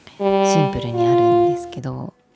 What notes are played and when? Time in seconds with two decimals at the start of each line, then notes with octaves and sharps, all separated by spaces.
0.21 G3
0.95 F4